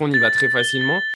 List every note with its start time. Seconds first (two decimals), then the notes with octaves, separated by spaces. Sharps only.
0.14 A6
0.36 A6
0.59 G7
0.81 A6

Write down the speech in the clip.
on y va très facilement.